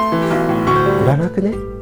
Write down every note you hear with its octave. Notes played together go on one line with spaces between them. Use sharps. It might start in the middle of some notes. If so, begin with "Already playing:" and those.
Already playing: A3 C6
E3
B1
A2
D2 C#6
G3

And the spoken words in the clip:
いらなくね？